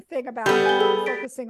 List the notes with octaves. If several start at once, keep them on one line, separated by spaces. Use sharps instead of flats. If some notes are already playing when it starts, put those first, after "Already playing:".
G3 B3 A4 G6
G#5 G7
G#4 A4 G7
A6 B6 D7